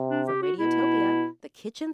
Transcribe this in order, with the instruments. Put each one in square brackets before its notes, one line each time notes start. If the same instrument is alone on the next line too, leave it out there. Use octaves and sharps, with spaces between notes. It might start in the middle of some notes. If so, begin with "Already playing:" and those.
Already playing: [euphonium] C3
[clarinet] D4
G4
F#4
[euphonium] B2 [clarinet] E4